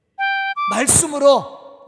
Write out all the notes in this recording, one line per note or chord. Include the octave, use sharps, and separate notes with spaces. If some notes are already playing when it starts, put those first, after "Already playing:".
G5
D6